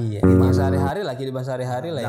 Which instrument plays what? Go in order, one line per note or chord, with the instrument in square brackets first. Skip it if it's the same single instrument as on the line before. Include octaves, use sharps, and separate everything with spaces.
[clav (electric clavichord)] F#2